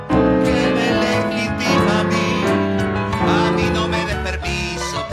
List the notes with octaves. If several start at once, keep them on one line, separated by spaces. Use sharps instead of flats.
B2 F#3 A3 C4 D#4
A2 E3 G#3
G2 D3 F3 G#3 C#4
G2 E3 G3
D#2 D3 F3